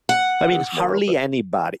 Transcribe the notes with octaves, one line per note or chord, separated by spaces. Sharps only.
F#5